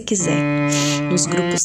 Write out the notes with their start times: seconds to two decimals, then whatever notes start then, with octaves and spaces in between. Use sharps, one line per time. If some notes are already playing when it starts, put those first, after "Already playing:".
0.22 D3
1.27 F3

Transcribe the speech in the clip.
quiser. Nos grupos